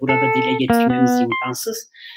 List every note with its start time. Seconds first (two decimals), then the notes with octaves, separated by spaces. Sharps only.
0.09 A4
0.70 A#3
0.90 B3
1.32 C6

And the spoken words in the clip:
Burada dile getirmemiz imkansız.